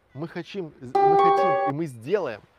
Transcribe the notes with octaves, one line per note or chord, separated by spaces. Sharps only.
G4
C#6
C#5